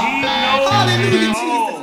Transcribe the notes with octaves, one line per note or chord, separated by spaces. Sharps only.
C5 G#5
A#2
A3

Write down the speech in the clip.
He knows Hallelujah, it all.